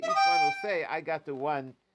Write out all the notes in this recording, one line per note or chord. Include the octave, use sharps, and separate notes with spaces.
E5
D#6
G5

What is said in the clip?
Each one will say, "I got the one